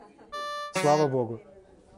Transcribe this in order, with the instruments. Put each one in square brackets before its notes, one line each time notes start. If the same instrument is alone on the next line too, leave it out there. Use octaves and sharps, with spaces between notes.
[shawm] D5
[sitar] F#3 [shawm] A#5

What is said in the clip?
Слава Богу.